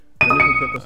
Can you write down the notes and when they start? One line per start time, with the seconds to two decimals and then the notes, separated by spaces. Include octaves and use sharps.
0.21 D#7
0.30 D#6
0.40 C#7